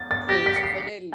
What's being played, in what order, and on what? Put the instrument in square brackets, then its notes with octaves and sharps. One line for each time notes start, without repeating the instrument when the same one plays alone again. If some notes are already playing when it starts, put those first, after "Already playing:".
Already playing: [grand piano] A6
A6
[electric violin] G4 [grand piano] A#6
[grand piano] B6
C#7
C7